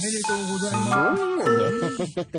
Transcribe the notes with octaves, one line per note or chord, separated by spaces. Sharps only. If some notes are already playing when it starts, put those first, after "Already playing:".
A5 F#6
A5 D#6
F#5 D6 F6
A#4 E6 A6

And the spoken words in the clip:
おめでとうございますすごいよね。